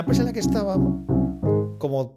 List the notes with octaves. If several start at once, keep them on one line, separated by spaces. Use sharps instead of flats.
C2 C3 F#3 C#4
C2 C3 F#3 C#4
C2 C3 F#3 C#4
C2 C3 F#3 C#4
G#2 D#3 G#3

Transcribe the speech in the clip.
empresa en la que estaba, como